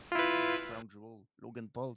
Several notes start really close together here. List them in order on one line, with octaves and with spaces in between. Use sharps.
F4 E4 B4